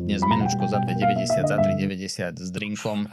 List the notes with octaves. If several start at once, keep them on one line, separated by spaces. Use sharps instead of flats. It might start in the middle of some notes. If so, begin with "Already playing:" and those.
Already playing: F2
G3
B5
B2 A#5
F#5
G5
G3
G5
B2 G5
G5
A#3
F5
A#3 E5
E5
D3
D#5
G2 E5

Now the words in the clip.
Dnes menučko za 2,90, za 3,90 s drinkom.